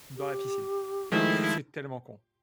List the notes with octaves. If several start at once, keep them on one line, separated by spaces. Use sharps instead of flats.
G4
D#3 F3 G#3 A3 E4